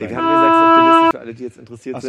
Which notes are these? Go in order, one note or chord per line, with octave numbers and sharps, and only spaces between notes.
E4